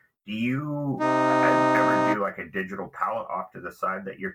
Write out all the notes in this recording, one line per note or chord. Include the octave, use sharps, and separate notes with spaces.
C3 D#4